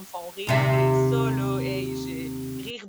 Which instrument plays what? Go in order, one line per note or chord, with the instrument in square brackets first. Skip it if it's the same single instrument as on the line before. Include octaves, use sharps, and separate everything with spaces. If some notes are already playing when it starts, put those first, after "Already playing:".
[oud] D#2 C3 E5